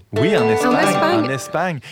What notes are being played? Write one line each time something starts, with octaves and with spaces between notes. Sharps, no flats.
A3
B3
D4
B3
G3
G3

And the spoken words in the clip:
Oui, en, Espagne, en Espagne.